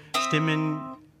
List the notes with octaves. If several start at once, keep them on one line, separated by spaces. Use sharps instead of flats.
C4 E5 D#6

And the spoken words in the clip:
Stimmen,